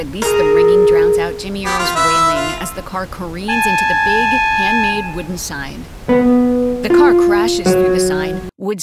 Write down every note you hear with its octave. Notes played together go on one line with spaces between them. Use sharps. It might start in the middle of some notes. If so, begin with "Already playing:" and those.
G#4 A#4
B3 G4
F4
E4 B4 E5
F4
G#5 A5
B3
F4
F#3